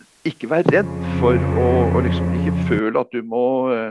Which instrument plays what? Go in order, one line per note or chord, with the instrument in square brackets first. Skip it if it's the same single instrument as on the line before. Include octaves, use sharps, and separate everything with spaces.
[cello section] F2 C#3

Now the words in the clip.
ikke vær redd for å, å liksom Ikke føle at du må,